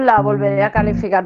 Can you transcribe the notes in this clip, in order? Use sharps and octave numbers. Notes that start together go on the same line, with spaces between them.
C#3
G#1 F3 A#3